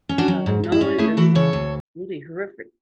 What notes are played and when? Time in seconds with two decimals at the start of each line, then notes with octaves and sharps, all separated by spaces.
0.09 C#4
0.18 D4 F#4
0.28 F#3
0.46 G#2
0.64 G#2
0.72 E4
0.81 C#4
0.98 A3 E4 G#4
1.17 E3 F#4 A4
1.35 C#3 A4 C#5
1.53 D2